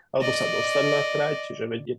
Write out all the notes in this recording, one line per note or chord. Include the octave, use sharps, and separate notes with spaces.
D5 D#5